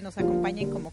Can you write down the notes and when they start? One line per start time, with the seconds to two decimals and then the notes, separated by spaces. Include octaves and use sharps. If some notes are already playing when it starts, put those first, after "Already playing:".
0.19 D2 D3 F3 G3 A#3 F4
0.60 D3 G3 A#3